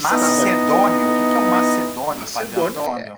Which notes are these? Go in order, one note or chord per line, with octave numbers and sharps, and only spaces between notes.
E3 B3 D#4 D#5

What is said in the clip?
Macedônio? Estava... O que é um macedônio, macedônio Padre Antônio?